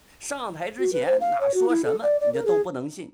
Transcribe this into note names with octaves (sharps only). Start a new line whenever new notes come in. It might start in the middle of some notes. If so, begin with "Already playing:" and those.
F#4
B4
C5
F5
C#5
F#4
E4
A4
D5
D5
A#4
G#4